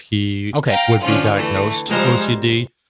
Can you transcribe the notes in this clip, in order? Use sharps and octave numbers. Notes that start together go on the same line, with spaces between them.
F5 G5 A#5
D3 F3 C#4 F4
E3 A3
F3 G3 G#3 C5 A#5
G1